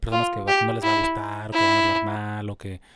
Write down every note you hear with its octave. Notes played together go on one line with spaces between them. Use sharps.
F4
G4
E4
E4